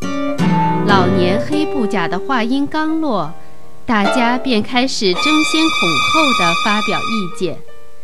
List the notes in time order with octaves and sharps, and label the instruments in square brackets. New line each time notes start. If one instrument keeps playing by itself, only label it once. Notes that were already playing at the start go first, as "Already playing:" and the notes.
[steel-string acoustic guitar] C#4 D5
B2 E3 F#3 A3 D#4 A5
D#2 G#2 C#3 B3 F#4 D5
G4
[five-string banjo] A4 D5 E5 F5 G5
[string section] D6 D#6